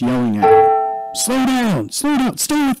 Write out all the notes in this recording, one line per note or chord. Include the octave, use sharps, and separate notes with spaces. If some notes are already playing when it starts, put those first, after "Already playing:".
A4 E5 G5 A5